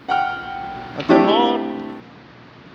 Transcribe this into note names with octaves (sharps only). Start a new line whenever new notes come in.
F#5 G5 F6
A3 C4 D4 E4 G4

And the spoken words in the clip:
de temor,